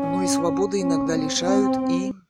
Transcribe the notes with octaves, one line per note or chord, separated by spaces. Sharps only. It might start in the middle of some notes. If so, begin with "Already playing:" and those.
Already playing: C#4
C#4
C4
C4